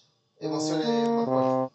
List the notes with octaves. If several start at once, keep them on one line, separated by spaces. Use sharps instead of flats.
D#3
A#3
C3